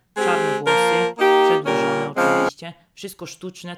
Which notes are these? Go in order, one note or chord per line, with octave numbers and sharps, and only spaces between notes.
G#3 C4 G4
F3 A#3 F4 A#4
A#3 D#4 G4
A#2 G3 C#4 G4 A#4
C#3 F3 G#3 C4